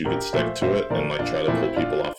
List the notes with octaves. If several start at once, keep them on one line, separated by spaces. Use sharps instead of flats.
A#1 G4 A#4
A#2 F3 A3 C5 E5
A#1 C5 E5
A#2 F3 A3 A#4 D5
A#1 D4 F4
A#2 F3 A3 C4 E4
A#1 D4 F4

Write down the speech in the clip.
you could stick to it and like try to pull people off